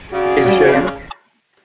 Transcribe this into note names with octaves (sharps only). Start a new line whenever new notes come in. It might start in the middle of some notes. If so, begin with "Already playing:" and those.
C#3 F#4 G#4 D5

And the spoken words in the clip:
És Igen.